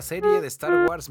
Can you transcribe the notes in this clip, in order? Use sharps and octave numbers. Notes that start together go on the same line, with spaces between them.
G#4
F4